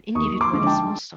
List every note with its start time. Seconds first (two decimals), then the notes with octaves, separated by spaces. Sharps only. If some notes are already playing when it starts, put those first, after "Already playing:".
0.15 D#2 C#6 D#6
0.41 C6 D6
0.53 D3 F3 G#3
0.67 G5 A5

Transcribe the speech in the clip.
individuelles Muster